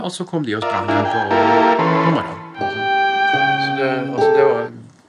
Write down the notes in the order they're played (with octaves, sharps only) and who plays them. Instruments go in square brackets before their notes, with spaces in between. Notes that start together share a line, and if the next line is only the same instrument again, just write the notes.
[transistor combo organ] F4 A#4 D5 E5
D4 E4 F4 G#4 A#4
G5 G#5
A#3 E4 F4 G4 A4 A#4
E3 C#4 A4 B4 C6
[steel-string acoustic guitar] G4 [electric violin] G5
[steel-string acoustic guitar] C#3
G4 A4